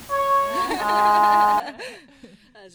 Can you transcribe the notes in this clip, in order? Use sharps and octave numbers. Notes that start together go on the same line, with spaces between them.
C#5
G#3